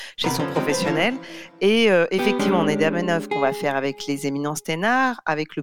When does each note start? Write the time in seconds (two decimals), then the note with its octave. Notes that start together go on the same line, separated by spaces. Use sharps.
0.24 D#2 C3 B3 A#4 B4
0.39 D3 F3 B3 C#4 A4 C5
0.55 D#3 F3 G3 G#3 C4 C#4
0.69 B4 C5 A5
0.83 E3 F3 A#3 C#4 E4
2.19 B3 G4
2.39 G#3 C#4 D4 G4
3.31 G#4